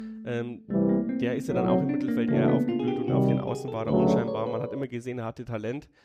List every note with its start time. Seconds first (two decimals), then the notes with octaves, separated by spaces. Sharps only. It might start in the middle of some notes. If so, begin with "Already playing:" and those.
Already playing: A3
0.69 C2 C3 E3 G3 A3
0.89 A#3
1.09 C4
1.49 B1 A2 F#3 B3
1.69 C4
1.89 D4
2.08 A#3
2.28 C#3 E3 A3 A#3 D4 F#4
2.48 B3
2.69 F4
2.79 G#4
2.88 G4
3.08 C3 D#3 G3 F#4
3.28 G4
3.48 G#4
3.68 A4
3.87 D2 C#3 F#3 A3 C#4 B4
4.07 D5
4.28 C#5
4.46 B4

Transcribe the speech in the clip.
ähm, der ist ja dann auch im Mittelfeld eher aufgeblüht und auf den Außen war er unscheinbar. Man hat immer gesehen, er hatte Talent,